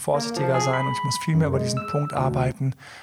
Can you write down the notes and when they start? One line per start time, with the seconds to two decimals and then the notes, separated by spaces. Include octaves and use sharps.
0.14 A#3
0.37 F3
0.54 G#4
0.73 B5
1.34 F#2
1.53 G#3
1.77 E6
2.18 D2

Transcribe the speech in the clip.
vorsichtiger sein und ich muss viel mehr über diesen Punkt arbeiten,